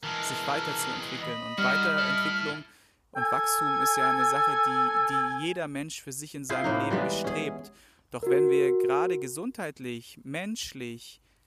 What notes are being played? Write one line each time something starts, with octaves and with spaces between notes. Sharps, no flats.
E3 G#3 A#4 A5
D#5 B5
D#3 G3 F#4 F6
E4 A4
A4 G#5
E4 F4 G#4 C5
A2 A#3 D#4
E3 G3 G#3 B3
C#4 G#4
F#4 A#4